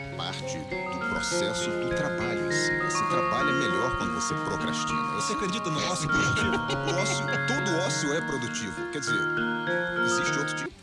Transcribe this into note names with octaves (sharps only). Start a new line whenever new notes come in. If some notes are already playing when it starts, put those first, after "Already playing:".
Already playing: C#3 C#7
F#3
C4
F#3 C7
D#6
A#3 F6
F#6
F3
G#3
F3 G#6
G#3 C7
D#3 A#6
A#6
F#3 D#6
C#6
F3 D#6
A#3 F6
F#3
A#3
D#3
A#3
D#6
A#3 C#6
C#4
G#3
C4
D#3 F6
A#3 F#6
C#3
F#3 C7
C#3 G#6
G#6
F#3
F#6
D#3
A#3
A#3
F4
D#3 F6
A#3 F#6
F3 G#6
A#3 F6
D#6
D#3 C#7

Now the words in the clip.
parte do processo do trabalho em si. Você trabalha melhor quando você procrastina. Eu Você sei- acredita no ócio produtivo? O ócio, todo ócio é produtivo. Quer dizer, existe outro tipo?